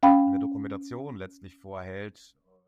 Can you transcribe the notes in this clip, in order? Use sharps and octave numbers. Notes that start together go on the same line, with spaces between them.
C#4 F5 G5 B5